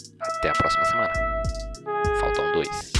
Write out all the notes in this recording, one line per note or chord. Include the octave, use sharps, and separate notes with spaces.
E5
G#4